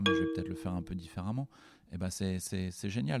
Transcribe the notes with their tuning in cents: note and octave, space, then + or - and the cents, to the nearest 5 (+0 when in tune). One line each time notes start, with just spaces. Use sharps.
E4 -25 A#4 +0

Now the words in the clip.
mais je vais peut-être le faire un peu différemment. Et eh ben c'est, c'est génial.